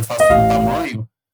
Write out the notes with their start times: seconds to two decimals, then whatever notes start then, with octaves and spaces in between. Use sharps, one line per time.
0.20 D#5
0.29 A1 F5